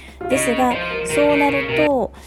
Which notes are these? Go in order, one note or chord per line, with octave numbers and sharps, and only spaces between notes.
F4
C#3 D#4
F3 C5
A#4
D#3 A#4
D#3 A#4
C#3
C3 A#4